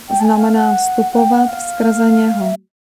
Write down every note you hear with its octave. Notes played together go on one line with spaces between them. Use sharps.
G5
A5
G#5
F5
F#5
F#5
G5
F#5
F5
E5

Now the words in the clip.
znamená vstupovat skrze něho,